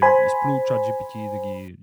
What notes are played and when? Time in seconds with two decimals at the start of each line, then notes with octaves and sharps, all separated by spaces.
0.02 C5 G#5 B5